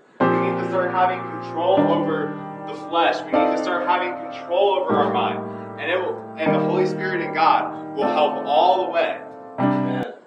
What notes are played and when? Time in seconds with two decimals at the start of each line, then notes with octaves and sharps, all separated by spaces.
0.20 A#2 F3 C4 G4 C5
1.77 D#3 G3 D4
3.33 C4 D#4 A4 D5 F5
4.89 A2 G3 A#3 D#4 G4
6.46 D#3 G3 A#3
8.01 A3 C4 F4 A4 D5
9.58 C3 G3 D4